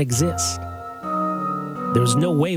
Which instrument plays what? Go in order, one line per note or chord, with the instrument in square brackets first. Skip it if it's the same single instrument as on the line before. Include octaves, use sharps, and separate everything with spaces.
[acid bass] F2 [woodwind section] C3 A#4 E6 [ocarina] F5
[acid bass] F#3 [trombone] D#4 [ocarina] D#6
[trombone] D3
[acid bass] F#3 [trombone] B3 [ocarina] D#6